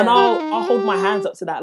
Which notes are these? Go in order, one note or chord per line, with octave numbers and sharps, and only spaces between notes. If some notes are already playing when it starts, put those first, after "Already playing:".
G4
F4
D#4
F4
G4